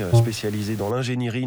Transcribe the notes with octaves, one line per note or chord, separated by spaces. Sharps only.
A#2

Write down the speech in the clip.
euh, spécialisés dans l'ingénierie